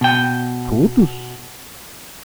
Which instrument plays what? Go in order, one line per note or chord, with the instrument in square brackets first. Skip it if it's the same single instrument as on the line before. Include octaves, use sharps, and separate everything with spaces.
[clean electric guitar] B2 G5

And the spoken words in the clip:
Todos?